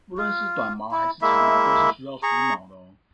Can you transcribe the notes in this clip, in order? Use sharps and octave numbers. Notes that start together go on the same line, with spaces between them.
F4
E4
G#3 A#3 E4 E5
G#4 A#5 C#6